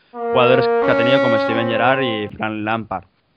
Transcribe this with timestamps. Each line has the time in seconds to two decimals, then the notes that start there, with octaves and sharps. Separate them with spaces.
0.16 A#3
0.82 C#4
1.50 C4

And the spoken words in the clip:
jugadores que ha tenido como Steven Gerrard y Frank Lampard.